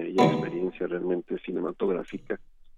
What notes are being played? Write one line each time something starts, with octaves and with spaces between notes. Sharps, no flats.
D#2 G#3 B3